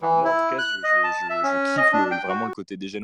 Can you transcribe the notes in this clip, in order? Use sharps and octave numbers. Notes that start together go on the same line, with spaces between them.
E3
E4
F#6
D#5
A5
E5
C#4
D#5
D4
G5
F#4